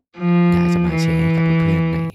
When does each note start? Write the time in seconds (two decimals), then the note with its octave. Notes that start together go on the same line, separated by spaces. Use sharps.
0.18 F3
0.91 E3